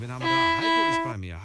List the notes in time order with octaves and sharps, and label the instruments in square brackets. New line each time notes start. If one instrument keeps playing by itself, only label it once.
[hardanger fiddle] E4
E4